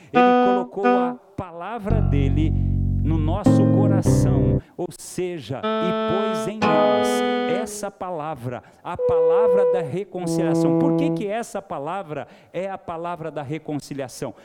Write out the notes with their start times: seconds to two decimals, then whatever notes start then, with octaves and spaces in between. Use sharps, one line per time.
0.16 B3
0.84 B3
1.90 F#1
3.46 A2 D#3 C4
4.05 D1 G2 C3
5.63 A3
6.62 G#3 A3 B3
9.00 B4
10.22 E3